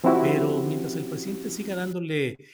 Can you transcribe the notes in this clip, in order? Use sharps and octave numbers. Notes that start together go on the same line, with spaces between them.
F3 C4 C#4 E4 F#4 G4